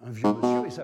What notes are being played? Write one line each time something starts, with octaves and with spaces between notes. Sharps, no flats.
G#2
B2